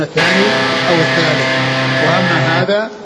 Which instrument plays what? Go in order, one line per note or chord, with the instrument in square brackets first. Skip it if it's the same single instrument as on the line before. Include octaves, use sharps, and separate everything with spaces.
[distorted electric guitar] C3 E3